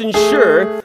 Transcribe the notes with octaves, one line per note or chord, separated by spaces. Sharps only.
A3 G#4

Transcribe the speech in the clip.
ensure